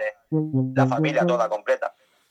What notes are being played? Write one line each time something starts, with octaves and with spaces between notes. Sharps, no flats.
D#3
C3
C3
D#3
F3